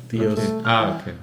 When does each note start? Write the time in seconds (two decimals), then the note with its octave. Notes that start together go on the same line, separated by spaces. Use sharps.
0.20 A3
0.37 A3
0.65 F6
0.80 E3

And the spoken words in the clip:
Dios. okay. Ah, okay.